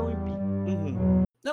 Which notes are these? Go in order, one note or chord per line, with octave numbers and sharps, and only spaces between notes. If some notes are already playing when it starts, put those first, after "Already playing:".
Already playing: E2 G3
G2
E2 B2 F#3